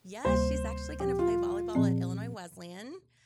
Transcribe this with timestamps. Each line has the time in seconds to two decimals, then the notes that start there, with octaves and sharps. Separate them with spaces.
0.25 D2 C3 G3 A#3 C5
1.00 A#2 F3 C4 G4
1.19 F4
1.75 A#2 F3 C4